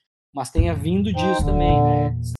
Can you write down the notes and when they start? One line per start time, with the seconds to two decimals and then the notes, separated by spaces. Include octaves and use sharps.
0.57 F2 A2
1.16 D#4 C5 G5
1.39 D1 E2 D3
1.67 E2 A#2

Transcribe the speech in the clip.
mas tenha vindo disso também, né? Eles